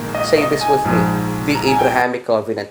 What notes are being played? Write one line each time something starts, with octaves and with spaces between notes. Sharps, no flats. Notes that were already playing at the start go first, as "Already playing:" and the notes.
Already playing: A#1 G#2 D#3 A#3 D#4
D#5
D#5
G#5
A#1 G#2 F3
A#5
G#5
G5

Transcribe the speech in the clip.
Say this with me. The Abrahamic Covenant.